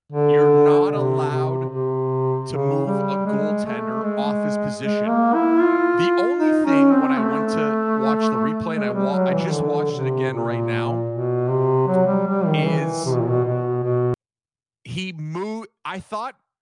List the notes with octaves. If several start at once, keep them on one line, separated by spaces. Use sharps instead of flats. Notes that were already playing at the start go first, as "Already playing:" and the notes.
D3
C3
C3
C3
C#3
G3
G#3
A3
G#3
G#3
A#3
E4
F4
D#4
C#4
C4
A3
G#3
G3
F#3
E3
D3
C3
A#2
B2
C3
F#3
G3
G3
D#3
E3
C3
B2
A#2
B2
B2
B2